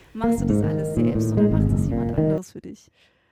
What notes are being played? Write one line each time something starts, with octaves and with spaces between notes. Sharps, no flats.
A#3
F#1
G#2
D#3
A#2
A2
G#3
G#1
F#1
A#2
D#3